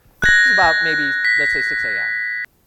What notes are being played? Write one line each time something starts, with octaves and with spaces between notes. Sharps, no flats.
F#6 G#6 A#6
B6